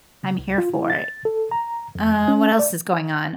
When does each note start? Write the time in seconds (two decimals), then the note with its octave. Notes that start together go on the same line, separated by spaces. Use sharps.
0.23 C#3
0.38 C2
0.58 F4
0.74 E4
0.90 A6
1.25 A4
1.51 A#5
1.95 F2
2.28 C#4
2.59 D5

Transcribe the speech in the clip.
I'm here for it. Uh, what else is going on?